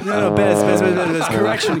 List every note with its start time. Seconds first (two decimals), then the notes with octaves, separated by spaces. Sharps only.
0.15 G#2
1.30 A2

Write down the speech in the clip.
no, no, Bez, Bez, Bez, Bez, Bez. Correction,